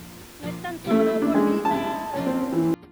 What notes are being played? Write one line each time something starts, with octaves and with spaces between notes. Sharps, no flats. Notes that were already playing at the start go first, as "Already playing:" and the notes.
A3
D4
G#3
A5
C#4
C4
E3